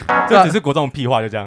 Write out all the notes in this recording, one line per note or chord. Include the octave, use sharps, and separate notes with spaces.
B2 F#3 C#4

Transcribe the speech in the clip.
这只是国中屁话，就这样。